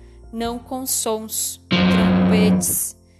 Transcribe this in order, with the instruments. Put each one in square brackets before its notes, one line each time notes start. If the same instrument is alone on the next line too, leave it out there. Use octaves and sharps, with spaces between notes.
[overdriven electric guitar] F#2 F3